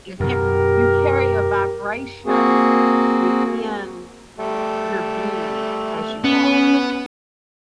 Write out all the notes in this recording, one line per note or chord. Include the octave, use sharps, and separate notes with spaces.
F#2 B2 G4 A#4
A#3 C4 F#4 G#4
G3 A3
B3 C#4